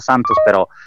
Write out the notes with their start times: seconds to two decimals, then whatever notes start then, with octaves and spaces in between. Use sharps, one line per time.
0.25 D6
0.31 C#6
0.37 D#5